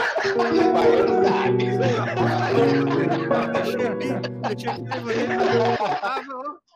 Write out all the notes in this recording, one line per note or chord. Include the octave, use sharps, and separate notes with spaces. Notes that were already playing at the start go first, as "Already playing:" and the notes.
G4
A#3 A#4
E4
F#4
A#3
A#4
G4
G3 F#4
G4
B2
A#2
A#2
G4
C#3 A#4
E3
A#3 C#5
C#5
G3
B4
B2
A#3
A#2
A#3
F#4
G4
A#2 A#4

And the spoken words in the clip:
o baiano sabe. deixei aqui, deixei aqui, levantei pra.